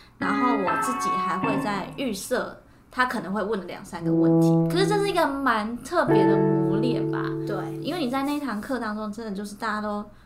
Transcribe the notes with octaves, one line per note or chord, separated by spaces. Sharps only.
C#4 G#4
A5 E6 G6
F#4 C#6
D#3 C4 C#4 A5
E3
D3 E4 F#4 A4